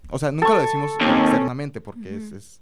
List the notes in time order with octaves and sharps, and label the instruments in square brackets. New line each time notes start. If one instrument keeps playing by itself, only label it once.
[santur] A4 C#6
[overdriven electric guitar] D#2 [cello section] C4 C#4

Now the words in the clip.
O sea, nunca lo decimos eh, externamente porque es-